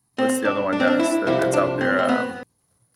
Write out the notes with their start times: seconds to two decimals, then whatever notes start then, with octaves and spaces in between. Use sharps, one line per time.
0.18 C4
0.45 D4
0.73 D4
0.80 C4
0.87 D4
0.99 E4
1.27 C2 C3 F3 E4
1.53 D4
1.81 C4
1.99 C4
2.09 B3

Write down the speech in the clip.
what's the other one, Dennis? That, that's out there. Um,